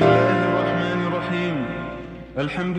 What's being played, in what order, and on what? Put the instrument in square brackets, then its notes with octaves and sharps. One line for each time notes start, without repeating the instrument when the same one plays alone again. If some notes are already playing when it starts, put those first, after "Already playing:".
[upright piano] A#2 G3 D4 F4 E5